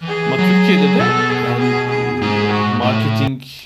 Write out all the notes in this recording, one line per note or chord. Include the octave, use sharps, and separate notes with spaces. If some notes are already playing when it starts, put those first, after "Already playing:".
Already playing: E3
G#4
F#3
B2 A4
G#4
G#4
G#4
G#2 G#4
F#4
A2